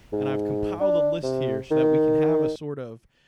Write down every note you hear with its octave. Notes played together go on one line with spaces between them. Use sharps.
G#2
D4
C3
D#3